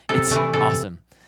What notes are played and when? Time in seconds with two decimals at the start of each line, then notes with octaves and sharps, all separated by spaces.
0.09 C3 A4
0.31 E3 A3
0.53 C3 A4